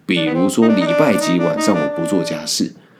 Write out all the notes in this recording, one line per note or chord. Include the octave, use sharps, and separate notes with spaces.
D4
B3
C4
D#4
D4
D#4
D4
D4
D#4
D4
D#4
D4
D4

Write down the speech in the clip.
比如说，礼拜几晚上我不做家事；